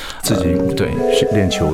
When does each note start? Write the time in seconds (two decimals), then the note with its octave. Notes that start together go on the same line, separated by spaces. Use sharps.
0.23 F#3 C#4 G4 A#4 C#5
0.82 B3
0.95 G#4 A4 B4 C5 E5 F#5
1.27 A4 D#5 E5
1.50 G3 D#5 F#5 G5 E6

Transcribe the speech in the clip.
自己对练球。